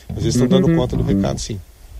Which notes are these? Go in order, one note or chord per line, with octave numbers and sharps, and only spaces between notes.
E1
D2
B2
F#3
E3
D#1
A1
G2
D1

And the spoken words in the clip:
Mas eles estão dando conta do recado, sim.